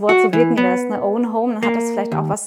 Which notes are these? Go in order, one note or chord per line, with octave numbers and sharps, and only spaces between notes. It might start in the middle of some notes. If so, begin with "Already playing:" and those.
F#4
E3
B3
A#3
D#2